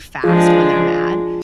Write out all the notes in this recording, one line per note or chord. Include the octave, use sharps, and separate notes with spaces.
F3 G#3 D4 F4 G#4